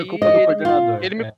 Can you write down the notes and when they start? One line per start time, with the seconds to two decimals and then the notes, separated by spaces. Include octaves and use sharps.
0.22 D#5
0.65 F4